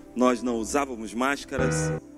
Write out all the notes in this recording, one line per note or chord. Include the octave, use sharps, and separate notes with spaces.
D#2 B4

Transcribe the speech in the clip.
nós não usávamos máscaras,